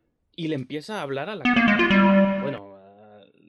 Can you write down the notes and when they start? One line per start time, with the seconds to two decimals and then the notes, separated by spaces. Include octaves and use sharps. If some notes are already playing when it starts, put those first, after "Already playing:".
1.45 B3
1.56 A#3
1.68 G#3
1.79 F4
1.90 G3